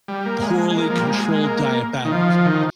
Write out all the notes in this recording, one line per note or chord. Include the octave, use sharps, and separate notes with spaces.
G3
A#3
G#3
G#3
A#3
F3
G3
G#3
A#3
D#3
F3
D#3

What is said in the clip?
poorly controlled diabetic.